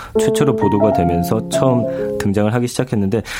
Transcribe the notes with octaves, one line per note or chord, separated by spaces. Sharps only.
A3
C#3 A#5
E5
F5
F3
C#3 E5
C5
G#3